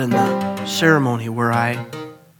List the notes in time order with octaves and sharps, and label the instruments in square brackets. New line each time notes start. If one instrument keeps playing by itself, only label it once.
[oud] C#3 [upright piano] G3 C4 G4
[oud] F3
G2
G#2
G2
G#2
A#2
D#3